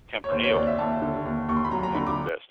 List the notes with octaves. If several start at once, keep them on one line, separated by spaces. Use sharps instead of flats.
C#5
D#2 C5
C#5
D#2 D5
E5
D#2 A5
D3
D#2
D#2 C#6
C6
B5
F#3 A#5
A#5
D3 B5
D6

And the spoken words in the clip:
Tempranillo, one of the best